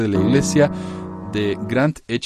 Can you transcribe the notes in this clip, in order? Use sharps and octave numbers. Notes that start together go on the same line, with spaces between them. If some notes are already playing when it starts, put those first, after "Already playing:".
G#1 F#2 F#3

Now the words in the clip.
de la iglesia de Grant